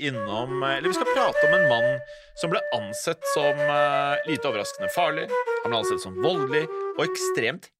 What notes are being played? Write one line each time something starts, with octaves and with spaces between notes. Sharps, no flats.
C#5
E4
F#4
E4
F#4
E4
B4
C#5
D5
D5
C#5
D5
D5
D5
E5
D5
A#4
A#4
C#5
C#5
D5
C#5
B4
A#4
A#4
F#4
F#4
G4
A#4
F#4
G4
E4
F#4
F#4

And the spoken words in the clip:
innom eh, Eller vi skal prate om en mann som ble ansett som uh, lite overraskende farlig. Han ble ansett som voldelig og ekstremt